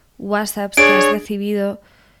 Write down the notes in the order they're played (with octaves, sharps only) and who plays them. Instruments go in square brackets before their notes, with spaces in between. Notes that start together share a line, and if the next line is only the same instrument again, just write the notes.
[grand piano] D4 G#4 [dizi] C#5 [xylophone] D7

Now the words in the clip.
WhatsApps que has recibido